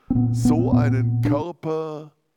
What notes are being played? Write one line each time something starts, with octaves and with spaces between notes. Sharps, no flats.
C4
A#2 B3
B3
C4
A#2 B3
D4